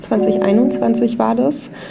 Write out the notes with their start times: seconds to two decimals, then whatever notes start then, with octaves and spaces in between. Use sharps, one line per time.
0.16 F#4 D5 F#5